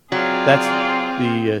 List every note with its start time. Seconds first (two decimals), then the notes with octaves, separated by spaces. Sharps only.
0.12 F#3 C4 F4 G#4 D5 F6